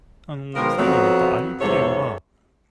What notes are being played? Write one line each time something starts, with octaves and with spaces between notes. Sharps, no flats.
B2 D#3 F3 G#3 A#4
F2 F3 F#3 B3 C4
E2 G#2 C3 E3 A4 C#5